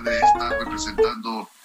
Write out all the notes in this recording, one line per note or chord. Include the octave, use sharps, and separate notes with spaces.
D5
G#5
F4
C#5
D#4
A4